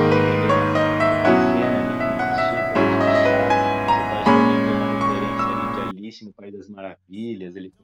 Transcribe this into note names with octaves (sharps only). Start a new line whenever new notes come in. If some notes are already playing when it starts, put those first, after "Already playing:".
Already playing: G#2 D#3 A#3 D#4 A#4
B4
C#5
D#5
E5
B2 F#3 C#4 E4 F#5
D#5
E5
F#5
F#5
E5
E5
G#2 F#3 C#4 E4 E5
D#5
E5
D#5
B4
G#5
A#5
A#2 G#3 C#4 B5
C#6
E6